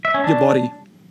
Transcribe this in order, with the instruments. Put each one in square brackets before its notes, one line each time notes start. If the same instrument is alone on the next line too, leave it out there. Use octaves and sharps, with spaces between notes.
[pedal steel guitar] E5
C#4
D4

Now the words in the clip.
your body.